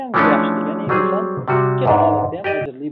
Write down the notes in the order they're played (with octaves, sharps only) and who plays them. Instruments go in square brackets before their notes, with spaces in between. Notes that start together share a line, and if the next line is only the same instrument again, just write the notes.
[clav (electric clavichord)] E3 F3 G#3 A3 C#4 D4
F#3 G3 C4 G#4
C3 G3 F#4
E2 G#2 D4
G4 D5 D#5